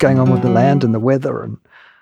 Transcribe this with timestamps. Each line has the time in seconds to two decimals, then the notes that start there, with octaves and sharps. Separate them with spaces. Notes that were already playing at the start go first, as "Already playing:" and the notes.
0.06 G2
0.16 F3
0.26 F#3
0.36 B2
0.46 F#3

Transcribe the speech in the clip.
going on with the land and the weather and